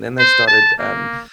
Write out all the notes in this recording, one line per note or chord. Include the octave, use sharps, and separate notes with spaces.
C5
A5
A#3